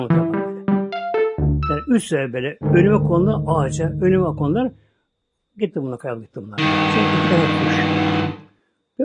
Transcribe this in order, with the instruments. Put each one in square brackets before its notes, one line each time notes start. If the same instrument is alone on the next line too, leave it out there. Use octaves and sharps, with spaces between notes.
[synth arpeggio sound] E3
G3
G3
F5
A4
D2
E6
[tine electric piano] D2 G#2 D3 D#3
[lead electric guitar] G2 D#3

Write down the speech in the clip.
muhtemelen bak böyle. Yani üç sıra böyle önüme konular ağaca, önüme konular gitti bunlar kaybı gitti bunlar böylece. İki tane kuş. Ben